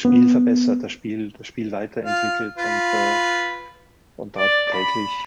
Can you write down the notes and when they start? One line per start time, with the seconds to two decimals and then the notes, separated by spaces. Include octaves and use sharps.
0.05 B3
2.05 F4 F5
2.58 F4 B4
4.37 D5
4.74 B5